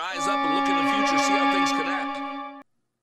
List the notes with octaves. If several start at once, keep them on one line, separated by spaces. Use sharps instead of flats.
C#4 D5